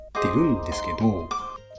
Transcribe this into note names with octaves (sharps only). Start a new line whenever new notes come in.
G#4 C5 D#5 D6
C6
D6